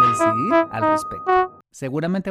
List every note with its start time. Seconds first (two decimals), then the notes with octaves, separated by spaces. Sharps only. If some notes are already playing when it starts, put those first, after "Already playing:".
Already playing: D#6
0.20 E4
0.51 E4
0.81 D#4
1.28 F#4